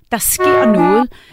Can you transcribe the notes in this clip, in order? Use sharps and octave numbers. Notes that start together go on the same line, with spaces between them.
F#4 D#5
A3
D4 G#5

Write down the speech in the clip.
Der sker noget.